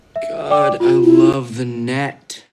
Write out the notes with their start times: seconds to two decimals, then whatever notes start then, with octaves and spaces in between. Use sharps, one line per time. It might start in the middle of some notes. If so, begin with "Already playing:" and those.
0.16 E5
0.50 D5 G5 D6
0.80 F4
1.04 E4